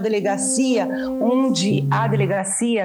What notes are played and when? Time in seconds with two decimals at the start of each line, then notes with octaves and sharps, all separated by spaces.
0.21 C4
1.70 C#3